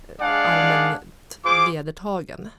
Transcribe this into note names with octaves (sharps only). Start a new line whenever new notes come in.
G#3 D4 G#4 D5 F5 F#5
F4 G#4 C5 D6